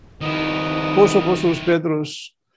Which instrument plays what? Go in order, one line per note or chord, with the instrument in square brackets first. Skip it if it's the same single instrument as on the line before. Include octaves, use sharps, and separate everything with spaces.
[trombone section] C2 F2 B3 [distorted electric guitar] D#3 E4 [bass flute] D#4 [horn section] D#5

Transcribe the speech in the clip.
πώς ο Απόστολος Πέτρος